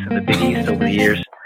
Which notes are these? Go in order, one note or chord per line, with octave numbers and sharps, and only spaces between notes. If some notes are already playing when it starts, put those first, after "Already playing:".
Already playing: G2
A#3
F2 D3 C4
C4
A#3
A#3
A#3
C4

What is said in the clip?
in the Big East over the years